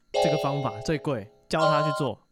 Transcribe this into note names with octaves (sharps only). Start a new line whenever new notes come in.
G#4 C5 D5 E5 G5 G#5
D5 D#5 G5 C6 F6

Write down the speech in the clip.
这个方法最贵，教他去做。